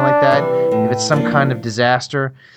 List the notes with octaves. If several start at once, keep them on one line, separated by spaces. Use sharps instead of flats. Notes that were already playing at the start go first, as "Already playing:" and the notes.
Already playing: D4
C3 E3 G3
A2
F3 A#3 D4